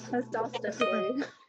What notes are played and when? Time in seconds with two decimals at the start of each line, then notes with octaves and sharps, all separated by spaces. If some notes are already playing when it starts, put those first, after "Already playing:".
Already playing: B2 A3
0.81 D#5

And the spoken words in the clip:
That's Dalston for you.